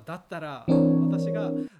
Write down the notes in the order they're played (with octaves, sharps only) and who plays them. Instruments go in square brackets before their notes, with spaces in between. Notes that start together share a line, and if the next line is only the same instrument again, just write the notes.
[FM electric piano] E3 C4 D4 A#4 C#5